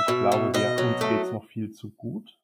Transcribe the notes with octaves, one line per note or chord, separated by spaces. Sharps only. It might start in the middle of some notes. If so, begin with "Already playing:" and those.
Already playing: E5
B2
B2
B2 D#5
F#3
A3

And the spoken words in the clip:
Ich glaube, wir, uns geht's noch viel zu gut.